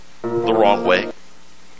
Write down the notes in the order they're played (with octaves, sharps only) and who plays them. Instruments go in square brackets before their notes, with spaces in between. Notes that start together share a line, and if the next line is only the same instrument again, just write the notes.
[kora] A#2
F3
A#3
D#4